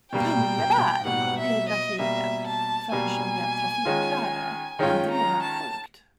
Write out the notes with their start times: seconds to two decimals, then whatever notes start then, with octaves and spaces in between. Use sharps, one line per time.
0.12 B2 G3 A#3 G5
1.05 B2 G3 A#3 F#5
1.36 E5
1.68 D#5
1.99 B2 G3 A#3 E5
2.46 A5
2.92 B2 G3 A#3 G#5
3.85 D#3 G#3 C#4 F4
4.79 D#3 G#3 C#4 F4 G5
5.10 A#5
5.42 A5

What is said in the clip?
innebär i praktiken förrän jag blev trafiklärare. Mm. inte det är helt sjukt?